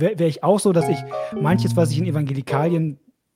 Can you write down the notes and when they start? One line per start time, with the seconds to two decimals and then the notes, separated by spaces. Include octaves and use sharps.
0.80 C3 G#4 F5 F#5 G#5 C#7
1.11 C#5 D#5 F#5 D6
1.32 A3 G4
1.51 A#2
2.50 G#4 A#4 D5 B5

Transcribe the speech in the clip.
wäre wär ich auch so, dass ich manches, was ich in Evangelikalien